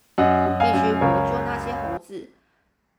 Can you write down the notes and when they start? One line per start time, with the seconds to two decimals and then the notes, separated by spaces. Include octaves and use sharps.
0.18 F#2 D#5 F#5
0.46 F#2
0.60 F5 G#5
0.74 F#2
1.01 C#2 A#4 C#5